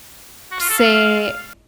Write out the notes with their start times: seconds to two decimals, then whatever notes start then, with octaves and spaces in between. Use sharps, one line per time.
0.51 F#4
0.60 F4
0.69 A4
0.78 F5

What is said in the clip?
se,